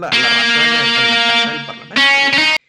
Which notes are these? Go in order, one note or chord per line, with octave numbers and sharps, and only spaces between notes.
A#3
C#4
C#4
D#4